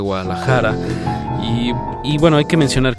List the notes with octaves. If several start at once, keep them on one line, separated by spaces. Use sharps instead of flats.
F2 F#5
C3 E3 A3 C4
F2
C3 E3 A3 C4
D2 G#5
C3 E3 G#3 A5
D2 G#5
C3 E3 G#3 A#5
A#2 A5
F3 G#3 B3
A#2
F3 G#3 B3